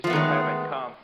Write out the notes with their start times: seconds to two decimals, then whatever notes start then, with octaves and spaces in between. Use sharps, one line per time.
0.04 F3
0.07 A3
0.10 B3
0.13 D#3
0.16 G#3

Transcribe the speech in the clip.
still haven't come.